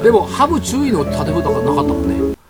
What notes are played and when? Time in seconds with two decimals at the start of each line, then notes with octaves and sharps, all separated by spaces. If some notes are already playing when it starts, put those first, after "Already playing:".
Already playing: A4 C#5
0.09 F#2
0.27 F#2
0.47 F#2
0.67 F#2
0.87 E1
0.97 D5
1.06 E1 C#5 E5
1.26 E1 C#5 E5
1.45 E1 A4 C#5
1.65 A3 D4
1.85 D2 C#4 E4
2.04 F#2 C#4 E4
2.19 G#4